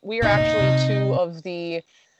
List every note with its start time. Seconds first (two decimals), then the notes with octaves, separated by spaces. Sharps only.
0.22 A#2 D#4
0.32 C3
0.41 A#2
0.61 C3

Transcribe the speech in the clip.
We are actually two of the